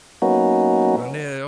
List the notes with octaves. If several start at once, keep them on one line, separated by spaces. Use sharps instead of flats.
F#3 A#3 B3 C#4 D#4 F#4